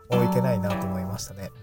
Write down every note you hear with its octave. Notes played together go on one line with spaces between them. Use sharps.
F#3 G3 D4 A4 D5
C#3 E3 G3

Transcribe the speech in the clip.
いけないなと思いましたね。